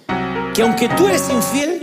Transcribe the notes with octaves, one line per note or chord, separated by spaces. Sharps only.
C2 C3 F#3 F#5
A#4
F#5
F2 C#3 F#3 D#5
C#5
C#5